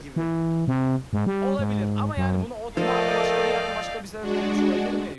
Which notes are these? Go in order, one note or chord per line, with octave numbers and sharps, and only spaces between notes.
E3
C3
G#2
G3
G#2
F#2
F3 A3 A4 A#4 D5 D#5 F5 G5
G#3 D4 F#4